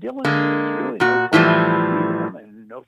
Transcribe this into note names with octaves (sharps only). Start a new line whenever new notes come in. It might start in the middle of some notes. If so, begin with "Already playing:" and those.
D3 G#3 A#3
A#2 F#4
A2 E3 F3 G3